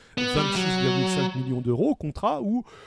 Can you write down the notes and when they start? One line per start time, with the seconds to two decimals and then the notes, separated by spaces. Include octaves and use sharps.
0.18 B3
0.37 G3
0.56 F#3